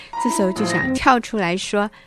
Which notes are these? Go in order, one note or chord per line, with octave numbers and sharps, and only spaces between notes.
A#5 B5
C#4 E4
A1 F3
A#6
F2 C4